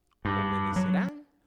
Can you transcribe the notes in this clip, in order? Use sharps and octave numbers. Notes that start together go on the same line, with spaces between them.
G2
F#3